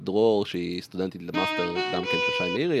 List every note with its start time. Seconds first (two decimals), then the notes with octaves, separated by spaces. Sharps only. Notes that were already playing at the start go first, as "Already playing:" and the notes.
1.34 D#4
1.76 F#4
2.05 B4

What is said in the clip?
דרור, שהיא סטודנטית למאסטר גם כן של שי מאירי,